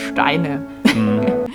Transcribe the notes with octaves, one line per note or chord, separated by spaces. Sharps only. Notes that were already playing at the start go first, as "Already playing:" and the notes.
Already playing: A3 C#4
A3 C#4
B3
B3
A3
B3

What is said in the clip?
Steine. Ein